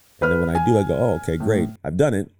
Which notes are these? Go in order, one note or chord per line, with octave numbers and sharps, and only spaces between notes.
B4 F6
G#5
A2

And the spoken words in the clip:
And then when I do, I go, oh, okay, great, I've done it.